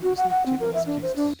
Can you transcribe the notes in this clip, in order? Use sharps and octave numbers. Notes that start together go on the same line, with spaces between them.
F#4
F#5
F#5
C4
A#4
E5
D4
C5
D4